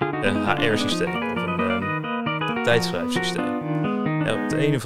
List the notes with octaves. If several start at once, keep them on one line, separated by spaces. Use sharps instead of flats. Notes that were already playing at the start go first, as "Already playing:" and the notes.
D3 F4 G#4
D#4 F#4
G#3 B3
D#4
D3 D4 F4
D4 F4
G#3 B3 D#4
D4
F3 D#4
F#4 A#4
A#3 D5
G#4 B4
F3 A#4 D5
B4 D#5
A#3 B4 D#5
D5 F5
D#3 B4 D#5
A#3 B4 D#5
D#3 A#4 D5
G#4 B4
A#3
F#4 A#4
F3
B3
F3 F#4 A#4
B3 D4 F4
D#3
G#3 B3
D#3 D#4
D4
G#3 B3 D#4
D#3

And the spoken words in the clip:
HR-systeem of een ehm, tijdschrijfsysteem. Hè, op de een of